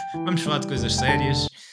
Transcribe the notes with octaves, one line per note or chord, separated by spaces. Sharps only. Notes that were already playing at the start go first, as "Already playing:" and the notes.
Already playing: G5
E3
G3
F1
G5
D3 A5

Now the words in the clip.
vamos falar de coisas sérias.